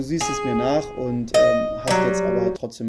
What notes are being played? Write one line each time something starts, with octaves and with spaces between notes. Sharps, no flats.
G#4
D#5
F#3 G3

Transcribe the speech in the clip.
siehst es mir nach und ähm, hast jetzt aber trotzdem